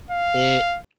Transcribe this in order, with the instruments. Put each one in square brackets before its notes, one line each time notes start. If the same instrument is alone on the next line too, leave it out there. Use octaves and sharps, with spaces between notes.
[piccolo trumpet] F5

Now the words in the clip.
Eh,